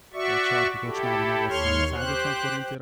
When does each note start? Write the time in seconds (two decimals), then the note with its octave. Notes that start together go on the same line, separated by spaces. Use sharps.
0.13 F#4 D5 E5 C#6
0.84 E4 G4 A4
1.49 D#2 C#5 C6 C#6 F6
1.95 G4 C5 F#6